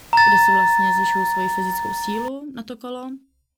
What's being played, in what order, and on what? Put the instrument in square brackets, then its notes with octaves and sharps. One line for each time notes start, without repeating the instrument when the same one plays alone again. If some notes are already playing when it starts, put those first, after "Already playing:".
[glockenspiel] A#5 A6